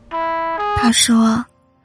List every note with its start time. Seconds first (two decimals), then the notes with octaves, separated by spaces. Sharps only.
0.13 E4
0.58 G#4